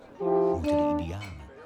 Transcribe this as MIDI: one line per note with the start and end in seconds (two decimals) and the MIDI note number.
0.21 0.53 53
0.21 0.53 64
0.21 0.53 67
0.64 0.99 62